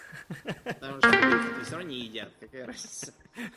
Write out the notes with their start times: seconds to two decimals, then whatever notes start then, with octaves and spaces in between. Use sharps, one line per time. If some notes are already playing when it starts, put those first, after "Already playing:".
1.03 A#3
1.13 G4
1.22 C4
1.32 A#3